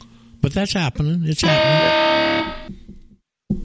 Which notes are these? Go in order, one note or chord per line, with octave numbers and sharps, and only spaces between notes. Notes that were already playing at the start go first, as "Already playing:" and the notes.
E4 D#5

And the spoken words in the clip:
But that's happening. It's happening. Yeah.